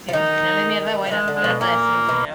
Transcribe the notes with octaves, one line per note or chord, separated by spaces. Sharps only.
F3
D#3 D#4
F3
D#3 G#3
D3
G#3
B2
A#2 A#3
B2